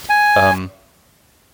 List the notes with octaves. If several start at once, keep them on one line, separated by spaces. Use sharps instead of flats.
G#5